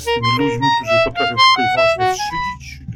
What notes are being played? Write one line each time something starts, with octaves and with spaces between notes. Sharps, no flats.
A#4
C6
A#4
A#5
E5
F5
C6
F#5
E5
F#4
G#5
B5